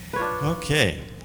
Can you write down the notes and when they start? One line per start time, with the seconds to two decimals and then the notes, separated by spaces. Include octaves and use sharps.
0.13 B4
0.16 C#5
0.19 F4
0.21 D4